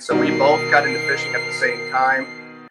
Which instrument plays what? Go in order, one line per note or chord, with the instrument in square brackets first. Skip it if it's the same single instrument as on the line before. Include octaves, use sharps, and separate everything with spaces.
[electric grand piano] B2 D#3 [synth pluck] G3 D#4 F#4 [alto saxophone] A#4 [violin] C7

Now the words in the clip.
So we both got into fishing at the same time,